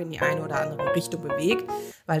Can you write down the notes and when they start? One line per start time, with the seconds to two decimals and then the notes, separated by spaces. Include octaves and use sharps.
0.21 A#2 F#3 A#3 C5
0.54 D#5
0.79 C5
0.87 C#5
1.29 C#5
1.51 F#4
1.68 G#4